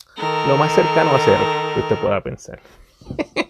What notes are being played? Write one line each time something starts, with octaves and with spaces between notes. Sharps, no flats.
D#3 A4 A#4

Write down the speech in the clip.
lo más cercano a cero que usted pueda pensar.